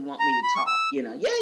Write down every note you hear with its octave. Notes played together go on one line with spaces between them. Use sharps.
A#5
A#5
B5
C#6
E6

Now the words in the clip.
want me to talk. You know, yeah,